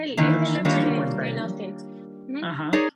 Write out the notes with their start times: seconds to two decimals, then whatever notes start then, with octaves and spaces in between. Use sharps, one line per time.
0.17 D#3 E3 A#3
0.65 D#3 G3 A#3 D4 F4 C#5
2.73 D#4 G#4 A#4 C#5 D5